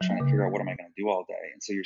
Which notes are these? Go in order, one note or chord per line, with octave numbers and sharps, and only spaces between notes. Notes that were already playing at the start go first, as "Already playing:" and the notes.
F#3
A#3
C#3